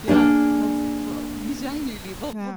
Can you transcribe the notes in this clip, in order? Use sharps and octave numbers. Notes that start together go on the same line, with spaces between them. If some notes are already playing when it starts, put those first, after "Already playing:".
A#3 D4 G#4